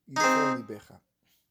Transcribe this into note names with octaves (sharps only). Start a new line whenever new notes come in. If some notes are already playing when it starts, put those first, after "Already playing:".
C4 D#4 G#4